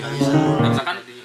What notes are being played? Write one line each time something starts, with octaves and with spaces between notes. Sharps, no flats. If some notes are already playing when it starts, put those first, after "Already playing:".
C#3 C#4
D#3 D#4
C#3 C#4
A#2 A#3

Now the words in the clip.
Nggak bisa. Karena kan